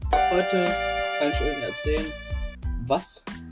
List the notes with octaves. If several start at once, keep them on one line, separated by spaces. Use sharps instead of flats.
G3 D5 F5 F#5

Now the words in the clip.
heute kann ich euch erzählen, was